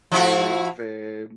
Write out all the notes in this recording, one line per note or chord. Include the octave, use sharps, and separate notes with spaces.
F3 E4 F#4